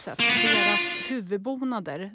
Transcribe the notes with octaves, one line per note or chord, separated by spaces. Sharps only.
A#3
B3
F4
D4
F4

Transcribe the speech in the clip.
sätt. Deras huvudbonader